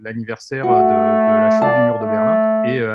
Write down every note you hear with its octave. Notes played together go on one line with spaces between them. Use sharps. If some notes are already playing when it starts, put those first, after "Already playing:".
A3 F#4
D5 F5 A5
A3